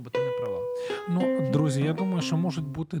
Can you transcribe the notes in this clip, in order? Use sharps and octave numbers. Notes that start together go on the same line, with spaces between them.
B4
G#4
C4
E2
A#4
C3